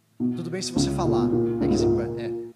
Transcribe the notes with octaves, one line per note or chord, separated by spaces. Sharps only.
B2
C#2 C#3
A#2
B2
A#2
C#2 C#3
G#2 G#3
A#2 A#3